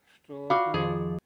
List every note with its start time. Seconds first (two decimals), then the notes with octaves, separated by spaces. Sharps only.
0.50 F4 F#4 D5 F5 D6
0.74 F2 D#3 F3 G#4